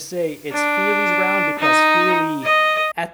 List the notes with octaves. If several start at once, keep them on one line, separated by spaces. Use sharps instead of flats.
D4
D#4
D#5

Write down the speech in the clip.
say it's Fili's round because Fili, at